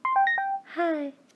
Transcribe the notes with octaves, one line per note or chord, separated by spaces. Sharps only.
C6
G5
A#6
G5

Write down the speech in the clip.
嗨，